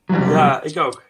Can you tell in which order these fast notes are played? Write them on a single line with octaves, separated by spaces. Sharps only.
F#3 E3 G3 F2 C3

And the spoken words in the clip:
Ja, ik ook.